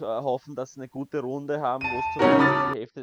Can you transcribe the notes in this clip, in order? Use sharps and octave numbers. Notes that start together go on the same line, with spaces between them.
A5 D#7
C#3 F#3 C#4 D#4 F#4 A#4
A5 B5 D6 D#6 F6 A6